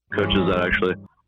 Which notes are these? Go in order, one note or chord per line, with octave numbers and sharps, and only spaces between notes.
G2 E3 G#3 C#4 E4
F#3
F#3
G#3